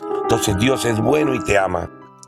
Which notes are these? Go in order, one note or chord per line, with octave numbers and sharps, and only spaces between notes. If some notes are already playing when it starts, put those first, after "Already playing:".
Already playing: E4 G#4
G4
G4
E4
D#4
D#4
E4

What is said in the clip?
Entonces Dios es bueno y te ama.